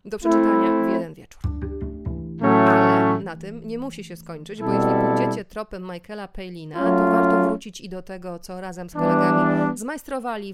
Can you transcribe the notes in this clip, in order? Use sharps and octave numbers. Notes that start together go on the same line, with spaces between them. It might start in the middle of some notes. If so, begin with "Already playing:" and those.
A3 C4 E4
A2 F#3 A3 C#4
B2 G3 C4 E4 A4
F#3 A3 C#4 F4
E3 G3 B3 D4